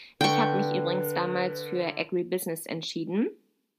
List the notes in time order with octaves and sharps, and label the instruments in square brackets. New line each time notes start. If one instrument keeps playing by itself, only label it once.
[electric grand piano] D3 [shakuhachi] B4 [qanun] G5 C#6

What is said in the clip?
Ich habe mich übrigens damals für Agribusiness entschieden